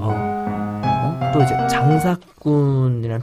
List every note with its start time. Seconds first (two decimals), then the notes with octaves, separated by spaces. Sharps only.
0.09 G#3 F#5
0.47 G#2
0.83 C3 G#5
1.21 C3 F5
1.40 F#5
1.59 A#3 F#5
1.91 F#5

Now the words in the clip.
어, 어? 또 이제 장사꾼이라는